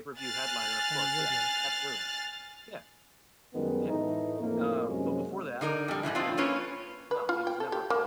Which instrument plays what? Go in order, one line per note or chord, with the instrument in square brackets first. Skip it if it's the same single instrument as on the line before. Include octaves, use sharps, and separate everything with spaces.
[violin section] G#5 F6 F#6 A6 C7
[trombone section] F#2 D#3 G3 G#3 B3
A2 E3 A3 D#4
F2 A2 A#3
F#2 C3 G#3 C#4
[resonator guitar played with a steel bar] D3 D#4 A#4 D5
F2 G3
G#2 C#3 E3 E4
F3 C4 D4 F4
A#3 C#4 F4 B4 C#5
[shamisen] B4
F4
G5
A4
G4
A#3